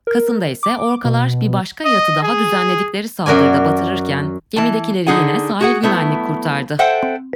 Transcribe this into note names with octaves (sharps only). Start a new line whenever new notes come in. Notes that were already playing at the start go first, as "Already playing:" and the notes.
A#4
D6
B2
D#5
G#4
F#2 F#4 A#4 D5 G#5
E3 A5
D3 D#4 G#4 F#5 G#5
F#4 G#4 F#5
F#3 A3 B3 E4
A4 C5 E5 F#5 G5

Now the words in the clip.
Kasım'da ise orkalar bir başka yatı daha düzenledikleri saldırıda batırırken gemidekileri yine sahil güvenlik kurtardı.